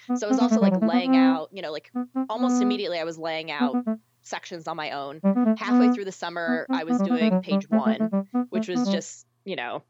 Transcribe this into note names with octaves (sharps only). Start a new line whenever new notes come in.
B3
C4
B3
A3
G3
F#3
A3
B3
C4
B3
C4
B3
B3
B3
A3
G3
B3
A3
B3
B3
C4
B3
G3
B3
A3
F#3
G3
A3
A3
A3
G3
B3
A3
B3
G3